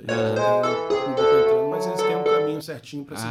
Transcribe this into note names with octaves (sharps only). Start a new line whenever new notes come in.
D2 C#5
G#3 C5
E3 A4
C3 G#4
D2 A4
A3
F#3
D3 A4
G2 A4